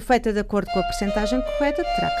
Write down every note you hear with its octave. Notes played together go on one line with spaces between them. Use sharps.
F5
D#5
D5
F5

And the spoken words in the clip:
feita de acordo com a percentagem correta, terá que